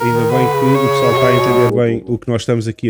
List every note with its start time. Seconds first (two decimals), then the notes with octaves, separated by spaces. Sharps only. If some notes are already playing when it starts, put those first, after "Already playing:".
Already playing: A#4
0.10 D#3
0.32 D3 B4
0.53 C#3
0.75 C#5
1.12 B2
1.18 C3
1.39 B2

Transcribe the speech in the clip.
Ainda bem que o pessoal está a entender ah, bem o que nós estamos aqui